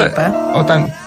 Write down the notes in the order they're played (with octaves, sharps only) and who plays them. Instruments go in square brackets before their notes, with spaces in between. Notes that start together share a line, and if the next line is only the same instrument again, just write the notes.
[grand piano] D5
[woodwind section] F3 A#3 D#4 [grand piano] D#5
[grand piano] E5
F5
E5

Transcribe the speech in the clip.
όταν, όταν.